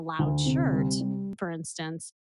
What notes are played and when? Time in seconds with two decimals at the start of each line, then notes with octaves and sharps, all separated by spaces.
0.19 D2
0.46 C3
0.73 G3
1.00 G3